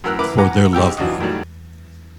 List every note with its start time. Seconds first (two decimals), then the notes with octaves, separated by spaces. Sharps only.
0.04 F#2 E3 A#4 E6 F#6
0.19 E4 A#4 B4 B5 D6
0.38 F#5 G#5 A#5 D6
0.73 G#2 G4 G5 E6
0.98 E3 F#3 D4 F4 F#4 D#5
1.20 A2 D#3 F#3 G3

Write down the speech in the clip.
for their loved one.